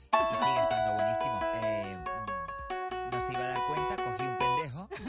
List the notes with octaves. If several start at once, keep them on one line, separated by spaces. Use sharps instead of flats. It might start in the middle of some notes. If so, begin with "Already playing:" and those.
E4 A5 C#6
C#5
F#5 B5
E4
F#5
E4
E4
B4
E4
E4
F#4
C#5
C#5
C#5
F#4
F#4
F#4
F#4
B4
F#4
F#4
F#4
B4